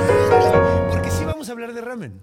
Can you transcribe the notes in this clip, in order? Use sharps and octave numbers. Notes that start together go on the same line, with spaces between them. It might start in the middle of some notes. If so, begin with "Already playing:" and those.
Already playing: G#1 F#2 F3 A#4 C#5
G#4 B4
F#4 A#4
D#5
F#1 F2 F3 A#3 A#4 C#5